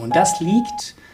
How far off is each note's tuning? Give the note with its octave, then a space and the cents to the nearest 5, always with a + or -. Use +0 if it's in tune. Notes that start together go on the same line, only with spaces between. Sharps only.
G#5 +0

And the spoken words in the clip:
Und das liegt,